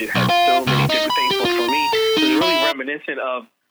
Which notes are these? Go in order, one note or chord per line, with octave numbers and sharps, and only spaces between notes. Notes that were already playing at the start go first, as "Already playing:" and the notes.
B1
F4
C#2
D#4
B5
G4
F4
A#5
A4
D#4
E4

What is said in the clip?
It had so many different things. But for me, it was really reminiscent of